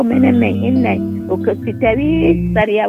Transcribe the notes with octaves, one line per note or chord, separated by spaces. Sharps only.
G2
A#3
G3
E4
G2
G2
C4
A#2
C2
F3
F3